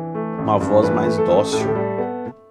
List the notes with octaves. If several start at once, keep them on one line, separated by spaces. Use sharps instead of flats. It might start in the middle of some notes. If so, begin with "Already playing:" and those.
Already playing: E3
A3
A1
G2
E3 B4
A3
A4
A1
A2 A4
G4
A4
G3
B3